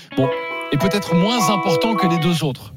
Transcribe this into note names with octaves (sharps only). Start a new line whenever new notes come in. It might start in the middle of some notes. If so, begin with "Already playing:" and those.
C#4
B4 E5 B5
E4
F#4
B4 E5 B5
E4 B4
F#5 C#6
B4
F#5 C#6
F#4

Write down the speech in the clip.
bon, est peut-être moins important que les deux autres.